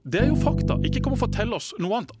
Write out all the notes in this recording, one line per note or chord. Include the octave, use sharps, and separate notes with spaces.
G1 E3 B3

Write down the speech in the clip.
Det er jo fakta. Ikke kom og fortell oss noe annet.